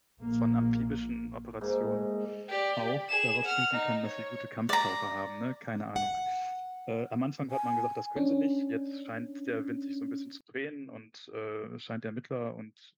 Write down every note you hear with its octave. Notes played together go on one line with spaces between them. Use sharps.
A#1 A#2 A#3
G#2 A3 A#3
G4 D5
G#4 E7
F#5 F6
D#4
C#5
D5 A#5
F#5
G#5
C#4 D4